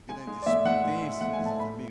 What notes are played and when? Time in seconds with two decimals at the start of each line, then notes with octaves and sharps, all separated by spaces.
0.09 G#3 G#5
0.27 G#3
0.42 D5
0.46 A2 E5
0.65 A2 F#5
0.83 G#3
1.02 G#3
1.21 A2 F#5
1.33 G#5
1.40 A2
1.46 A5
1.59 A3 B5